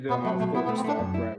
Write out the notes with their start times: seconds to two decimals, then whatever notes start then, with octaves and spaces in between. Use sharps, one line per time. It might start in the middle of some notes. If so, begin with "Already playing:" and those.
0.09 B2 B3
0.25 F#3 A3
0.39 B2 A3
0.55 B3 E4
0.65 B3
0.69 A3
0.77 C4
0.84 A3 D4
0.99 F#2
1.14 E4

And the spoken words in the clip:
the off court stuff, right?